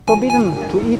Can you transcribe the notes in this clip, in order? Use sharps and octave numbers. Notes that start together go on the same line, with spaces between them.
F3 G#5
G#5
A#3 D4 G4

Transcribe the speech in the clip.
Forbidden to eat.